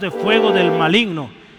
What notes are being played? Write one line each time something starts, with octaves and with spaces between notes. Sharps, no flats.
A3 A#3 D4 G4 A4 B4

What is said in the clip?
de fuego del maligno,